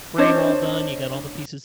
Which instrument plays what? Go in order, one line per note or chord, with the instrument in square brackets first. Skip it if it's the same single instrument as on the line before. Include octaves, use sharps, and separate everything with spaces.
[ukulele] D4 C5 C#5 D#5